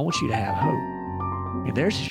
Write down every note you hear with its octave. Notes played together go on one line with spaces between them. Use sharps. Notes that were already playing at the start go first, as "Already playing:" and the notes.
D6
F#1 C6
G5
A5
F#2 F#3 C4 A#5
F#1
D6
C6
D6
F#2 F#3 C4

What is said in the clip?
want you to have hope. And there's